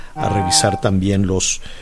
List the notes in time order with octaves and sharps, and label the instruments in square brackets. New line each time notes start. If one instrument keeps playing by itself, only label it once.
[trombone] D#3 [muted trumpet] G5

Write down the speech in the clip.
revisar también los,